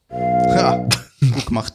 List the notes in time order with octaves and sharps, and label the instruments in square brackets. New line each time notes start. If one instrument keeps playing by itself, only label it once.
[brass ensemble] B1 [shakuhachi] F5